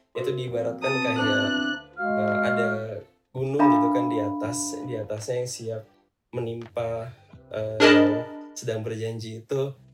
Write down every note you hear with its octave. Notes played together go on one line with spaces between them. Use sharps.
F#4 A#4 C5
F3 A#3 C4
B2 C4 A5 A#5 D#6
D4 E4 C5 F#6
G#3 F#4 F5 F6
D4 A4 E5 F5 A#5 B5
D4 G#4 A#4 D#5 A5 B5